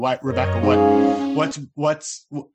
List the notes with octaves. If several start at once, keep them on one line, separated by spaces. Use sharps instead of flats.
F#2 A#4 C#5 D#5
G#2 C#4 G#4 F5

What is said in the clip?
What Rebecca? What what's what's